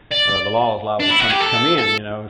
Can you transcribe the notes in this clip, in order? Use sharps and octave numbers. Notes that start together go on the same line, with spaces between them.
D5
D4
E4
F#4
G4
A4
A4